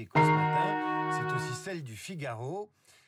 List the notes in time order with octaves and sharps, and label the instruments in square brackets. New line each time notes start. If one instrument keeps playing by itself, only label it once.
[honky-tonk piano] D#3 A#5 C7 [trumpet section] F#4